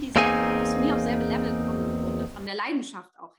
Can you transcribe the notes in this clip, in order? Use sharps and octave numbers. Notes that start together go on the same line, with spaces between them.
E2 A#3 C4 D#4 G#4 G#5